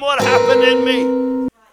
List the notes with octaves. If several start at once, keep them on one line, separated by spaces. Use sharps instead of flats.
C4 A#4 B4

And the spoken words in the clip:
what happened in me.